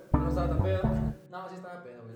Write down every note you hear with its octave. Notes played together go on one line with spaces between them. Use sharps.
C2 D3 B3 D4
F#2
D1 B1 D3 A3